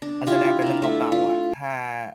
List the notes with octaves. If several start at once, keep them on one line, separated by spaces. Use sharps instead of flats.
D4
E4 F4 G4
D4 A#4
A3 E5
F4